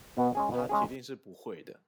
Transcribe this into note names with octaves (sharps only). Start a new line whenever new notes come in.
B2 B3
G#3 C#4 G#4
B2 B3
G#3 C#4 G#4